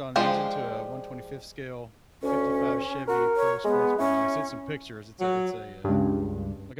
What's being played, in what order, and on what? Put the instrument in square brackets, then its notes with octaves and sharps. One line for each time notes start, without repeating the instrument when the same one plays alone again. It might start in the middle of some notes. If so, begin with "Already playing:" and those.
[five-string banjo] F3 G#3 D4 G4 C5
[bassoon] D2 [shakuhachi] C#4
[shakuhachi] F#4 [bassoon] A#4
[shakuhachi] C#5
[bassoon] G#3 [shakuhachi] B3
[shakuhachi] C#4 [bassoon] E4
[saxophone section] F#3
[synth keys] C#2 G2